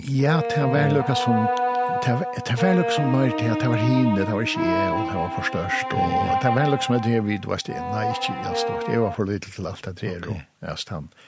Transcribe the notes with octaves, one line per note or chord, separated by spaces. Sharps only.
A#3
B3
A#3
D#4
E4
C4
C4
C4
B3
C4
A#3